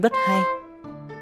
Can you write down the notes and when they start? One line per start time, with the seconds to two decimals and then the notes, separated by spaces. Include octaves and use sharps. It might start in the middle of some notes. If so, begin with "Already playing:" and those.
0.12 C5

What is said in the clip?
rất hay.